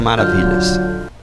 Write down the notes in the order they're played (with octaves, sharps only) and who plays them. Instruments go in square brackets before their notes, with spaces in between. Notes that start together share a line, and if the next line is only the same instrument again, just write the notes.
[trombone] D3 [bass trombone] F#3 [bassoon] F4 [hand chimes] D#5 F6 G6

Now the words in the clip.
maravilhas?